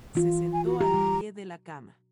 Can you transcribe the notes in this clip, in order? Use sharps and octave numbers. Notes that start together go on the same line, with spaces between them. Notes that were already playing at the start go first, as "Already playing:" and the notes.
E3 F4
G#5
F#4
G4 A#5
G3